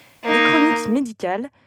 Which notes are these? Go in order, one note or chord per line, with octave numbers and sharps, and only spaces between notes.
A#3 D#4